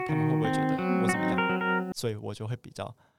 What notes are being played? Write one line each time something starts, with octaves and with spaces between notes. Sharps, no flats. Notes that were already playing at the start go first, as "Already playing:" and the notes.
Already playing: F#4
D#3
C4
F#3
F#4
C4 D#4
A#4
F#3
A#4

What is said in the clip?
他们会不会觉得我怎么样？嗯、所以我就会比较